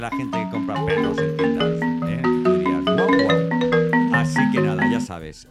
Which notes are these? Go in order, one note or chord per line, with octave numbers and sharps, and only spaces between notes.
C#4
F#3 A#5
C#4
D#3 G#5
A#4
A#3 C#4
G#4
D#3 A#4
A#3 C#4 A#4
E3 G#4
B3
E3
B3 F#4
F#3 F#4
C#4
F#3 G#4
A#4
C#4 B4
C#5
E3 B4
B3
B4
E3 A#4
B3
D#3
G#3 B3
D#3 F#4
G#3 B3